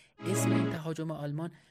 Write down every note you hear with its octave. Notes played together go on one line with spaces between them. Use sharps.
A#2 G#3 C#4 E4 G#4